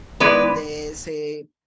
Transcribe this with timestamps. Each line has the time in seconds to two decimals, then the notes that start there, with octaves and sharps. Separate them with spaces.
0.20 E3 G#3 B3 B4 D5